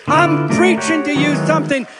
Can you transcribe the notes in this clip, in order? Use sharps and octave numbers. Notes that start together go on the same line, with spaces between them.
D3 B3 E4 F4 D5
A3 A#4 D5
F#4 G4 C#5
D#3 E3 F#3 G#3 B3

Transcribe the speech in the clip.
I'm preaching to you something.